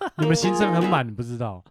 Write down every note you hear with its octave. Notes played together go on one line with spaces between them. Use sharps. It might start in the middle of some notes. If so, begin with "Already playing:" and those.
A#3
A#3 F4 G#4
D#4
B3 G#4 E5 F5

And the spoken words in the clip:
你们行程很满，你不知道。